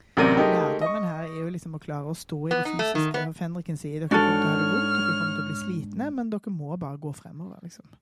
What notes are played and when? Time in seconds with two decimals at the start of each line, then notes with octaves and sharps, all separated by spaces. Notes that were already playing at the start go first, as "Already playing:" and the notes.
0.17 A1 C3 F#3 A#4 D5 D#7
0.36 G#3 A3 D#4 G4 A#4
0.81 D#5 C#6
2.51 B3
2.65 D#4
2.79 A3
2.95 D#3
3.14 B3
4.11 G#2 D4 F#4 A4 C#5 F6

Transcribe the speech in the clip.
lærdommen her er jo liksom å klare å stå i det fysiske. For Fenriken sier dere kommer til å ha det vondt, dere kommer til å bli slitne, men dere må bare gå fremover, liksom.